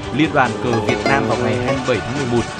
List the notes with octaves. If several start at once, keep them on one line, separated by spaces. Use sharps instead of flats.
F#2
G#2
G#5
F#5
A2 F5
B2
C#5